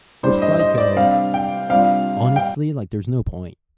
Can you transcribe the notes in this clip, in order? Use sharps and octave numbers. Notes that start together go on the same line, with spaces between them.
A2 G3 D4 C5
D#5
D#5
D5
C3 G3 D4 F5
G5
C3 G3 D4 F4 F5
G5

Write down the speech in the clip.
with psycho honestly like there's no point.